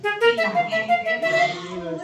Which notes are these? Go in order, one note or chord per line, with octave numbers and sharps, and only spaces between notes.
G#4
A#4
E5
F5
E5
F5
E5
E5
E5
F5